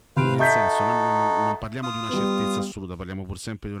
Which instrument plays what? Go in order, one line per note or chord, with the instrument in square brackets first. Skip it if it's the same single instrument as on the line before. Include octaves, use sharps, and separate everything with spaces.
[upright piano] C3 D7 [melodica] B4 C5 F5
[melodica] D#4 F#4 A4 [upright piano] E5 G6 B6
[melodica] F4 D#6
[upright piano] G3 B3